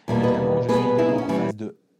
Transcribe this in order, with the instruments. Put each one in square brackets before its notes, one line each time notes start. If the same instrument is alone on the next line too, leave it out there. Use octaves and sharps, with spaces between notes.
[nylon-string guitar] E2 B2 G3 A#3
B4 D#5
B2 G3 B3 G#4 B4
E4 G#4
D#4
C#4
E3 G3 B3 C#4